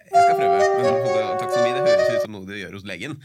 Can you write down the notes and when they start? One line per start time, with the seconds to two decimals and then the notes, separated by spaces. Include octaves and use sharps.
0.13 G4 F5
0.59 D#5
0.82 C#5
1.05 F#4 C#5
1.51 D5
1.85 D5
1.98 D#5